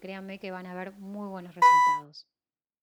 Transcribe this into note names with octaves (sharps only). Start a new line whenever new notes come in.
B5